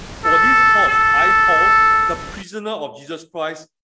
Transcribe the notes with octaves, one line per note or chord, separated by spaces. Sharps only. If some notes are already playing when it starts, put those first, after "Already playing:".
A4
A4